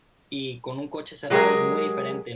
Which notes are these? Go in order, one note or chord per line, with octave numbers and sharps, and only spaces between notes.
F#3 G#3 G4 G#4 A#4